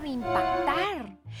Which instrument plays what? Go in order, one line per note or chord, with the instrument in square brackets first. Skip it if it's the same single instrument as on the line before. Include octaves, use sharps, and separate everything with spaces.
[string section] E4 F4 C#5 F#5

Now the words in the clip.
de impactar